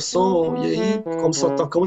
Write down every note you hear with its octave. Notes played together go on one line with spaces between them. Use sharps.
B3
B3
A3
E3
C#3